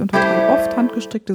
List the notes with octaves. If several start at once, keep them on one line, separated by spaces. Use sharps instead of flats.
G3 A3 E4 G4 C5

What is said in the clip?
und total oft handgestrickte